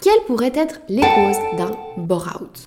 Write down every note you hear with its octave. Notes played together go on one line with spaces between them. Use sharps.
A4 F#5 G5 A5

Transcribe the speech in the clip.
Quelles pourraient être les causes d'un bore-out?